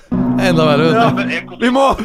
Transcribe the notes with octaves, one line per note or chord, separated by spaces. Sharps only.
C3 F#3 B3